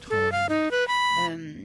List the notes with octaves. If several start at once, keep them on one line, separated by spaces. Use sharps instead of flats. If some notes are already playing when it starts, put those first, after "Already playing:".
A4
F5
D#4
B4
B5